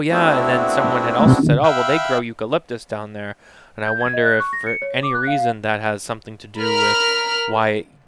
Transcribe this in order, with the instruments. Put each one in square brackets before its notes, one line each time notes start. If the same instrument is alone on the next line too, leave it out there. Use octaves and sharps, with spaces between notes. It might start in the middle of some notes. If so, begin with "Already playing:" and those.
[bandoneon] A3 B3 C4 D4 E4 F#4
E5 F5 G5 B5 E6 F#6
[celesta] G6
G#6
D#5
F#6
C#6
A#6
C#7
C#5
D6
F#6
F5
F5
[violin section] A#4 B5 F6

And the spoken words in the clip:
yeah, and then someone had also said, mm-hmm. oh well, they grow eucalyptus down there, and I wonder if for any reason that has something to do with why